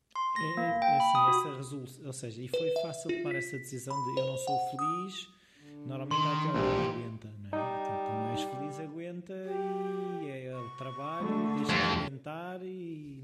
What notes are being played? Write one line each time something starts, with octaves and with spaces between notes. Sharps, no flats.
C6
A#6
A#3
G5
B5
D#6
F#4
B4
E5
F4
B6
B5
C5
F#5
D#6
D3
D#3 C6
A#1 G#2 E3 G4
G3 D#4
G4
C#6
D3 G#3 A3
F2 E3 G3 C5